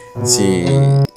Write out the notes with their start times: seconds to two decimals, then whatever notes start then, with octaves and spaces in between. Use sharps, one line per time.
0.17 B2
0.64 C#3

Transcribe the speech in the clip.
si,